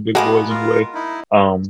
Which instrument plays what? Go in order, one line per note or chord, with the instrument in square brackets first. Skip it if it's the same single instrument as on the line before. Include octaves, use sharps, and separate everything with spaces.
[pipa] G#3 A#3 B3 [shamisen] F#4 G#4 A4
[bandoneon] F4 A#4
D#4 E4